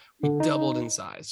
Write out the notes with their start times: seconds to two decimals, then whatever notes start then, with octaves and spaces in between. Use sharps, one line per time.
0.23 D3
0.40 D#4